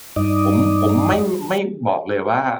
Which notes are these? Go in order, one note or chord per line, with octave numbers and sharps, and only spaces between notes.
G2 D#4 D5 D#5